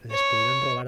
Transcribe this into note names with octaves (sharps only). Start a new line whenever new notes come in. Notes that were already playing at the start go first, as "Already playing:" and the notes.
C#5